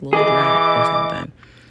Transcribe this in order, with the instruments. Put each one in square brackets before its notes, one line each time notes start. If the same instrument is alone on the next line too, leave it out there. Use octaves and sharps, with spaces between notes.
[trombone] E3 [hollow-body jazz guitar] G#4 [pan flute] D#5 [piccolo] D6